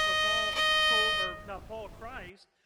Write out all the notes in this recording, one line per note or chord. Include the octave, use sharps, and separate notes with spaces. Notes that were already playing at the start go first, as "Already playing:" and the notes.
Already playing: D#5
D#5